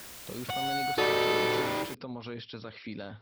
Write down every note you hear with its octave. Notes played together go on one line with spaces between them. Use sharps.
F#5
G3 D#4 F#4 A4 D5